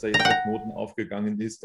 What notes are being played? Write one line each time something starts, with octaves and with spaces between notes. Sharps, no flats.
A#5
G5
F#5
A#5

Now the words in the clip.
da jetzt der Knoten aufgegangen ist.